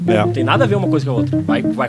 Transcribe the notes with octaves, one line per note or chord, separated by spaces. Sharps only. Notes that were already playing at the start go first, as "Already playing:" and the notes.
Already playing: F3
A2 F4
A2 F4
A2 E4
C3 E4
C3
C3 D#4
C3
G2 D4
E3 D#4
A3 D4
D#4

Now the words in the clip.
É. Não tem nada a ver uma coisa com a outra. Vai, vai